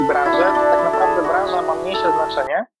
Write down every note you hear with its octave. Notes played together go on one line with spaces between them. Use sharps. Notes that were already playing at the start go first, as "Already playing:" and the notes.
Already playing: A4 B4
F#4
E4
D4
D4
E4
A4
G#4
F#4
G#4
A4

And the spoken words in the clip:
i branżę, to tak naprawdę branża ma mniejsze znaczenie,